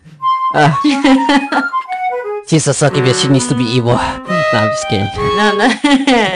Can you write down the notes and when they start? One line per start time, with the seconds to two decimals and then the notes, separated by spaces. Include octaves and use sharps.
0.20 C6
0.55 E5
0.72 C#6
0.89 C#4
1.03 B5
1.17 A#5
1.34 G#5
1.50 F6
1.71 C6
1.87 F#5
2.10 B4
2.24 G#4
2.90 D3 F#3
3.36 B3
3.93 C4
4.27 D#5 E5
4.82 G5
5.15 G#4 C#6